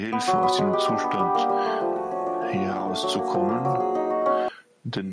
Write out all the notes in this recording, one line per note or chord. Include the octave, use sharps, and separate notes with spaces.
B3
F#3
B3
G#3
G4
D4
B3
G3
A#3
G3
A3
F3
F#4
C#4
D4
A#3
F#4
D4
A3
F#3
A#3
F3
A#3
F#3
G#4
D#4
F#4
C#4